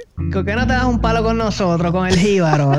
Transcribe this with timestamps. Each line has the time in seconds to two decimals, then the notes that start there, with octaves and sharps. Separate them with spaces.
0.18 F2 C#3 E3
0.58 A#1 G#2 E3 A#3
0.99 A1 A2 E3
1.39 C#2 B2
1.80 D#2 D3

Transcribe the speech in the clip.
¿por qué no te das un palo con nosotros, con el jíbaro?